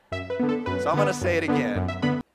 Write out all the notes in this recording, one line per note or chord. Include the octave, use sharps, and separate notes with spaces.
F#2 E5
B4
D3 B3
A4
F#2 B4
D3 B3
F#2
D3 B3
F#2
E5
D3 B3 B5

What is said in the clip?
So I'm going to say it again